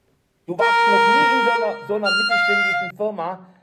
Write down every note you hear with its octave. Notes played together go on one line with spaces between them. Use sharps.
A#4
F6
F5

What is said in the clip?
Du warst noch nie in so einer, so einer mittelständischen Firma